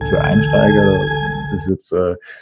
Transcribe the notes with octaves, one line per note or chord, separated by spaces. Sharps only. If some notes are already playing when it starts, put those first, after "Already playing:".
A1 D2 D4 A4 G#5 G#6